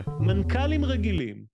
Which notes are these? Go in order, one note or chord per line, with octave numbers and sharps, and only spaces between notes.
D3
A2
E2
E2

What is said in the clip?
עכשיו, מנכ"לים רגילים,